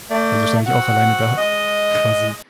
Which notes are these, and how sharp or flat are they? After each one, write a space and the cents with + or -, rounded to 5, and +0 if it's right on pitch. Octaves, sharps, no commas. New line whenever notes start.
A3 +35 D5 +0
C4 +0 F#4 -5 F#5 +0
G#3 +0 D#5 +0